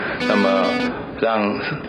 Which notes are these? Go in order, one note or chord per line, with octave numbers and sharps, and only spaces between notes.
B3
B3
B3